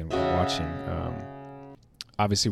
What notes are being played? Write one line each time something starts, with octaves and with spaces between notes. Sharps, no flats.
C#3 F#4 D#5 E5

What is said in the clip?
and, and watching. Um, obviously,